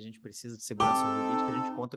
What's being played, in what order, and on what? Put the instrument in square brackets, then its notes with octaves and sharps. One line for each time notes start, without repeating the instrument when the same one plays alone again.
[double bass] C4 D#4 [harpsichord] G4 [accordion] A4 [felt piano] D6